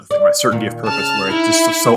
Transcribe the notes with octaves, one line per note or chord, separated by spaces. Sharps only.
D5
A#2 D#3
C#3 A5 F6
D#4 E4